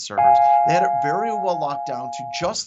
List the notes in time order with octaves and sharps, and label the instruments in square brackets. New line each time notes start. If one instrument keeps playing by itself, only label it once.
[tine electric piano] F5 G#5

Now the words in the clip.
servers. They had it very well locked down to just